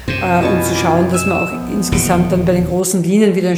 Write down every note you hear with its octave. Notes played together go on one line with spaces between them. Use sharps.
F#2 C3 C5
B2 C#4 E4 F4 A5 C#6
D5
G#5 E6
F#2 F3 B3
D#1 E2 C#3